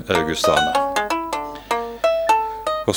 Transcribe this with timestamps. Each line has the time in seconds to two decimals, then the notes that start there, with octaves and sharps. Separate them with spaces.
0.15 A#3
0.44 D#5
0.57 F#5
0.75 C#4
0.96 G#3
1.10 E4
1.33 D3
1.71 A#3
2.04 E5
2.29 A4
2.67 D#5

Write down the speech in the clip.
Augustana. Og